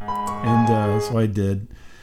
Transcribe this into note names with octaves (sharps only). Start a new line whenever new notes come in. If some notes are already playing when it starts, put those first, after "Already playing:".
Already playing: G#2
B5
C#6
G#5
G#5
G#4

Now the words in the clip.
and uh, so I did.